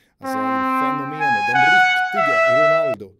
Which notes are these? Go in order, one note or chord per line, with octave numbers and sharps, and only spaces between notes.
C4
G#5
F#5
E5